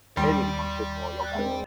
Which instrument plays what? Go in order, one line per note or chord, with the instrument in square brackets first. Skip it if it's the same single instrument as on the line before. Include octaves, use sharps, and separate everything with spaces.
[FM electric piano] D#2 [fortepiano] G3 [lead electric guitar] D5 G5 [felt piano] C6 D7
[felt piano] G#3 C4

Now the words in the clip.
en el Consejo local.